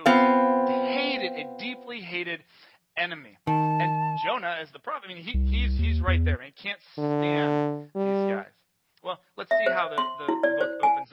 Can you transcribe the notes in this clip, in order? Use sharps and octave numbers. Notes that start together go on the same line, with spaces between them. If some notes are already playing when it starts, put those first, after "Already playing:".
B3 C4 F4 F5
D#3 A5
C2
D#2
E2
D3
G3
E5
C5
C6
E4
D5
C5
G#5